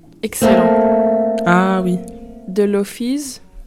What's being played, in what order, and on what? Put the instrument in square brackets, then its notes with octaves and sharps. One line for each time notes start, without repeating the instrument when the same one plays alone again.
[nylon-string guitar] A3 A#3 C4